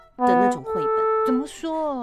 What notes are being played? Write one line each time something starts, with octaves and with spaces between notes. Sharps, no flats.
B3
A4